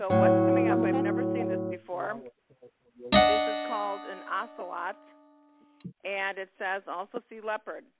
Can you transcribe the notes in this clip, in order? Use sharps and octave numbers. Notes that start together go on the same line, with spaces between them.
A2 F#3
D4 D#5 F#5